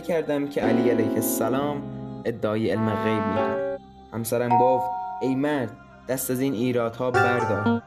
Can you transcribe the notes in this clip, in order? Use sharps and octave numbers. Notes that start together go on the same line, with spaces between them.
A#3 C4 C#4 E4 F#4 G#4
C3 G#3
A3
C#4 G4
F#5 A#5
G#2 F#4 G4 A5 F6 A6
G4 A4 D5
A#3